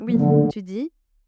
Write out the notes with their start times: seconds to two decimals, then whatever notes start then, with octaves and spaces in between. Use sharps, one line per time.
0.07 F3
0.12 A#3
0.17 D3